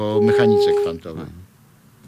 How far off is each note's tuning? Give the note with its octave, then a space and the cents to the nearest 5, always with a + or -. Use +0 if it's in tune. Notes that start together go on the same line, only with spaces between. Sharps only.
G#4 -30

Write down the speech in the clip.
o mechanice kwantowej. Hmm.